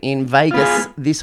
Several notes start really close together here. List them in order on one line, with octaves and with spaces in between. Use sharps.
F4 B3 G#3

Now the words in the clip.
in Vegas this